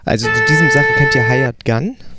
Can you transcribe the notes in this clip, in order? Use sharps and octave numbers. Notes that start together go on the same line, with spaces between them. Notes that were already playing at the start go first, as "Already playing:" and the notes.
A4